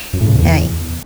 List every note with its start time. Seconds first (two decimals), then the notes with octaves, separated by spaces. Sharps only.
0.13 F#2
0.21 A2
0.28 C#3
0.35 E2